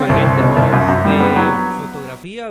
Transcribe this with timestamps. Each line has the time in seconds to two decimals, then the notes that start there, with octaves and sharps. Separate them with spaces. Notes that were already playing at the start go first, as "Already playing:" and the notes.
Already playing: C4
0.09 C2
0.25 C2
0.40 B2
0.56 C2
0.72 F#2
0.88 F#2
1.05 G3
1.20 B3
1.36 F#3